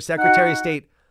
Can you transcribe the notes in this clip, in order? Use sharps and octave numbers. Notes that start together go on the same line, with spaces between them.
D#4 F#4 F#5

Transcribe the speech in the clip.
Secretary of State,